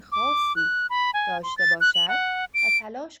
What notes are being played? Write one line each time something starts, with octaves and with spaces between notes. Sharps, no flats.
D6
F#6
B5
G#5
C6
A6
F#6
F#7
F#5
D7